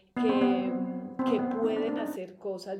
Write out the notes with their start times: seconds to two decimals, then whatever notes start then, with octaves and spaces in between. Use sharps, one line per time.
0.17 B3
0.29 C4
0.41 B3
1.19 C4
1.27 B3
1.39 B3
1.51 C4
1.64 D#4
1.76 D4
1.89 D4
1.98 D#4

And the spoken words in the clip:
que, mm, que, pueden hacer cosas.